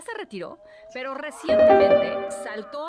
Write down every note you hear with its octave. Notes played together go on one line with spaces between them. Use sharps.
D#5
D#5
G4
D5
D5